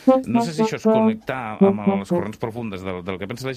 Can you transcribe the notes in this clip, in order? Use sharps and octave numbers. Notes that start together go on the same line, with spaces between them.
C4
A#3
A3
A3
G3
G3
F3